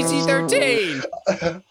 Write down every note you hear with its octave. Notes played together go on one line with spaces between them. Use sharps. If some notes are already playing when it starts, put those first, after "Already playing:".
Already playing: E3
C3
C#3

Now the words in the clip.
I'm PG. 13.